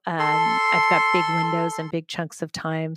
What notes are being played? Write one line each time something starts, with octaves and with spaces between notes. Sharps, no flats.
A4 C6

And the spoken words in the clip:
Um, I've got big windows and big chunks of time.